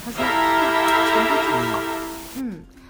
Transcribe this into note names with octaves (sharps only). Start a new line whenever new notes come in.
E4 G4 A4 E5 F5 A#5